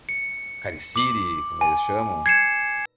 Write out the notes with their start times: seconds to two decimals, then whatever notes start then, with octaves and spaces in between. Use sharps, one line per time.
0.09 C#7
0.96 D6 F#7
1.61 G#5
2.26 G#6 C7 C#7 E7